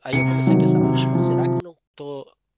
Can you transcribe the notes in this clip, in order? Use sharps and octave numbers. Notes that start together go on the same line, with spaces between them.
C3 C#7
D#3 F#3
C3
F3